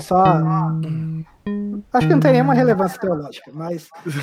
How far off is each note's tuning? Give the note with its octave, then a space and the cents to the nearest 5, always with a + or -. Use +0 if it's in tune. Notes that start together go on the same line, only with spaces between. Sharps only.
D#3 +45
G#3 -25
D#3 +10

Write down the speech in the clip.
Só. Acho que não tem nenhuma relevância teológica, mas.